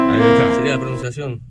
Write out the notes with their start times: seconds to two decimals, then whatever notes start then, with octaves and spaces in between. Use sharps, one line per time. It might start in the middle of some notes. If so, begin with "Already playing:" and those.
Already playing: C4 E4
0.19 A#3